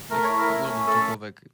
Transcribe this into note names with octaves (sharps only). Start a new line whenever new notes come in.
A3 A#4
C#5
E4
A#4
A3
C#4
A3 A4